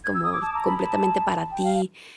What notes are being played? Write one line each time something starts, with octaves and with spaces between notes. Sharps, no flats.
G#6
E6
D#6
D6
A5
A#5
B5
A5
G5
F5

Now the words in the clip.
como completamente para ti,